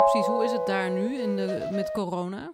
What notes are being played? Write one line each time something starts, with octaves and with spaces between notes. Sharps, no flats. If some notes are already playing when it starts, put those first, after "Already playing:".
Already playing: C#5 E5 G#5 C6
B4
B4
D#5
E5
D#5